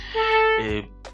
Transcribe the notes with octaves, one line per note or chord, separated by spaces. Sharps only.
A4